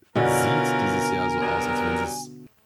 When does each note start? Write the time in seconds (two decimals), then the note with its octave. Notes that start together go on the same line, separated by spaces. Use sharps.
0.16 B2 D3 E3 C#4 F4 A#4 G#5
1.41 F#3 G3 B3